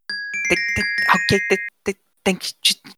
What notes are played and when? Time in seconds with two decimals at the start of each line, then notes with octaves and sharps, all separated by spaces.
0.10 G#6
0.34 D7
0.45 C7
0.56 A#6
0.68 C7
0.81 G#6
0.98 A#6
1.15 D#7
1.34 C7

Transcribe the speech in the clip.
Tem, tem, alguém tem, tem, tem que dis-